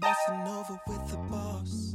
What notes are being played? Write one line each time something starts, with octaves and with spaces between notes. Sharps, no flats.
D#5 G5 A5 A#5 D#6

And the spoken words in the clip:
bossa nova with the boss.